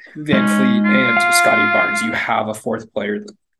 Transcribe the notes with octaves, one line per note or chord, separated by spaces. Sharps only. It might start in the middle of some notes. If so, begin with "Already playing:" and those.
G#3 C#4 D#4 D#5
F4
F5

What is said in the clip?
VanVleet and Scottie Barnes. You have a fourth player